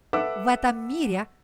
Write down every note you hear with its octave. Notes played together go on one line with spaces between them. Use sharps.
A4 B4 E5 F#5 D6 E6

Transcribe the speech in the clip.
В этом мире